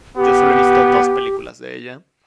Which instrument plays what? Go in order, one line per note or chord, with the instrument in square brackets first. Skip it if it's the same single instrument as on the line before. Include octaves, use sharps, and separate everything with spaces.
[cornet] B3 [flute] G4